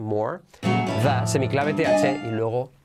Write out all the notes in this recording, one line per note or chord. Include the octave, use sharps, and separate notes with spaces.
A#2 C#3 F#3 A3
C#4 E4 A4
F2 A2
D2 G2
D4 D#5 F#5 G#5
F5